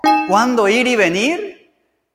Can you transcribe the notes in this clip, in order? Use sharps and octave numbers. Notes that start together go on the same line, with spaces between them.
D#4 G#5 E7